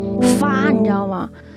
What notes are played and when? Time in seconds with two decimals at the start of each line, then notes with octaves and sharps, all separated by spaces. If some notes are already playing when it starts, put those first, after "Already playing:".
Already playing: A2 G3
0.17 B3
0.63 A3